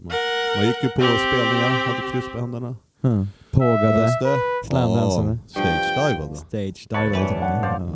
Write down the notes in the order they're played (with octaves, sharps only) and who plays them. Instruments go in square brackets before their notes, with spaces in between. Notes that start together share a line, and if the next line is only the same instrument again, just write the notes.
[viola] A#4 F#5
C4 G4
[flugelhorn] E5
B4
[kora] G2 F3 [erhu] G5
[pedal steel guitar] B4 [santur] C#5 A5 C#6
[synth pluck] E3 B4 [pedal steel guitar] A3 B3 D4
[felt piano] F#5
[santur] C5 D5 F5